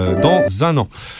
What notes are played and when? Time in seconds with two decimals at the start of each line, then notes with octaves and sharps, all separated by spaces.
0.06 C#3 E3 G3 E5
0.17 D5
0.27 D5